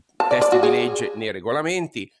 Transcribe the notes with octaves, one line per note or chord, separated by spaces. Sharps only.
A5
D5
D5
F#4
G#4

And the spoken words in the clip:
testi di legge né regolamenti.